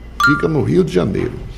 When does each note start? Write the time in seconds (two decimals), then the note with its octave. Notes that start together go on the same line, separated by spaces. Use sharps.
0.20 D6 F6